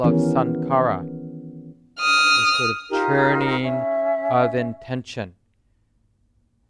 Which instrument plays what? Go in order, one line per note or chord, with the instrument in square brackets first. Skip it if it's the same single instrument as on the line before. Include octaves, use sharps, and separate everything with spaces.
[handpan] D#3 E3 B3 C#4 G4 A#4
[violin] D#6 F6
[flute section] D#4 F4 G4 A#4
C#4 E5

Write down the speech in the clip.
of sankhara, this sort of churning of intention,